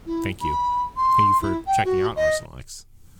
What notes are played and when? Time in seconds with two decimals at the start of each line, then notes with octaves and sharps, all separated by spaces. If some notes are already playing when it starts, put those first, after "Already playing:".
0.06 E4
0.41 B5
0.96 C6
1.42 E4
1.67 G5
1.85 F#4
2.16 D#5